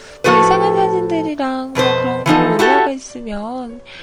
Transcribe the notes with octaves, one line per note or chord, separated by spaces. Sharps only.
A2 F3 F#4 A4 B4
F2 B2 B4 C5
E3 F3 D#4 A4
E4 F#4 G4 A4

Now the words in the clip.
막 이상한 사진들이랑 뭐 그런 거 올라가 있으면